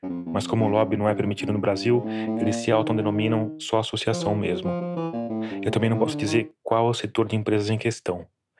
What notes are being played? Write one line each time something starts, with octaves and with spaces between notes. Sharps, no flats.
F#2
F2
E2
F2
F#2
F#2
G2
F#2
G2
G#2
A2
A2
A#2
D#3
F3
E3
F#3
F3
F3
E3
A#2
A2
G2
A2
G#2
A2
D#3
D3
D#3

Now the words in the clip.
Mas como o lobby não é permitido no Brasil, eles se autodenominam só associação mesmo. Eu também não posso dizer qual é o setor de empresas em questão